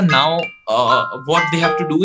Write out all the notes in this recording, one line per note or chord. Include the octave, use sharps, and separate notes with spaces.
D#6 G#6 C7 E7
D7 F7
C6 E6 F6
A5 D6 G6 B6 C7 F#7
A#4 G5 D#6 G#6 D7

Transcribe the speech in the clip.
Now what they have to do